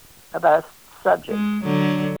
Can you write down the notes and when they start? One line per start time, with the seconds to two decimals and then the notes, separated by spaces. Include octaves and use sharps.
1.30 G#3
1.64 D3 F#3